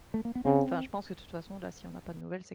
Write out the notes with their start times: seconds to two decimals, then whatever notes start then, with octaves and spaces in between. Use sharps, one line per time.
0.14 A3
0.25 A#3
0.35 B3
0.45 C#3 C4